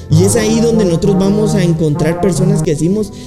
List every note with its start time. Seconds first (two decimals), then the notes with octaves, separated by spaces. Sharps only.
0.11 G#2
0.34 F3
0.42 D#3
0.73 F3
1.04 D#3
1.95 F3
2.35 C#3
2.41 D#3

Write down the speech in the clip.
Y es ahí donde nosotros vamos a encontrar personas que decimos,